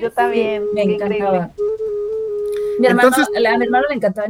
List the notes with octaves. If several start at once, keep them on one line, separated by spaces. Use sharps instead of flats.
G4
G#4
G#4
A4
A4
G#4
A4
G#4
G#4
G#4
G4
G#4